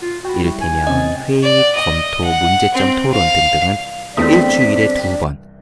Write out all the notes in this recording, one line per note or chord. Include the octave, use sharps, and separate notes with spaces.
F4
F#4 G5 B5
G3 E4
G#5
C3 C4 C#4 D#5
D5
D#5
F#5
C4
F5
E2 A3 C4 D4 D#6 B6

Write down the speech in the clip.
이를테면 회의, 검토, 문제점 토론 등등은 일주일에 두 번,